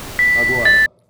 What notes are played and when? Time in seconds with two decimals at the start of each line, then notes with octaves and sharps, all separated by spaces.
0.19 B6
0.65 A6